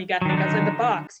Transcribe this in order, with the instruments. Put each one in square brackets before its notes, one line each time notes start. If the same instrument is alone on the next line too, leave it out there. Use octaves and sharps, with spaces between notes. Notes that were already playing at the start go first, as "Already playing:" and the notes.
[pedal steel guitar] F#3
D#3
D4
D3
D#4